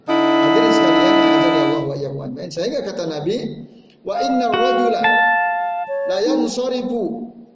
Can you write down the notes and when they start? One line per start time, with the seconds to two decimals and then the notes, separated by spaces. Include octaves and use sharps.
0.09 D3 D#4 E4
4.13 F5
4.54 F#4
5.04 A5
5.88 C#5
6.25 D#4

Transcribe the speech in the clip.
Hadirin sekalian, azan ya Allah wa iyyakum. Sehingga kata Nabi, wa inna rajula la yansarifu